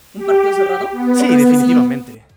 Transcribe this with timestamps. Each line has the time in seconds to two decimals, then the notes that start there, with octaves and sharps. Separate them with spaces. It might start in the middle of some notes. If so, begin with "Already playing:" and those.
0.18 G4
0.92 B3